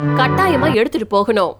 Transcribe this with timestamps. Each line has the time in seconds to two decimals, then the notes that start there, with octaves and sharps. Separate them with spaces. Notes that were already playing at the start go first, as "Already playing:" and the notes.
Already playing: D3
0.09 B4
0.24 F#2
0.54 C3 A#4